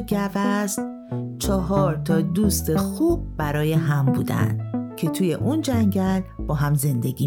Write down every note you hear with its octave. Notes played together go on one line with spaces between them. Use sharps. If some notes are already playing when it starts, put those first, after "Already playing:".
Already playing: A1
F3
B3
B3
B2
C2
D3
G3
E2
G3
G1
G1
E3
B3
A2
B3
D4
A2
G2
A1
A1